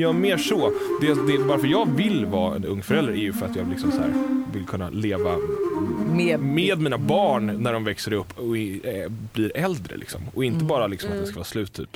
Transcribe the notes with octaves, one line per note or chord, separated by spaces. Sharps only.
C4
A#3
A#3
D4
G4
G#4
G4
G4
F4
D4
G4
G4
G4
D#4
D4
C4
A#3
G#3
G#3
A#3
A#3
C4
D4
C4
D4
C4
G#4
G4
G#4
G4
F4
D#4
A#3
G#3
A#3
G#3